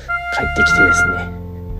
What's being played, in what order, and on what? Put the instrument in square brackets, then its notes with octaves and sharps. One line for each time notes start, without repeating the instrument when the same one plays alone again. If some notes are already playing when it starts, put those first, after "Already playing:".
[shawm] F5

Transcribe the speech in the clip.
返ってきてですね。